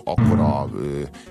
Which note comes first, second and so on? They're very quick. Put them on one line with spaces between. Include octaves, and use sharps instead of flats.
A#2 A3 D3 F#2